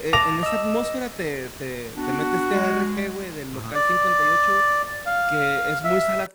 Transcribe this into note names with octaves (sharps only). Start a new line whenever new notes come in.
A5 D6 A#6 F7
D#5 E6
B3 D4 F#4
G#3
D5
F5
E5